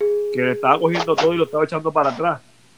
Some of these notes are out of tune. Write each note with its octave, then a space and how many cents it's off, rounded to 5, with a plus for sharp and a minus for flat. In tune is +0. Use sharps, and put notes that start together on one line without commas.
G#4 -5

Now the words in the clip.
que le estaba cogiendo todo y lo estaba echando para atrás.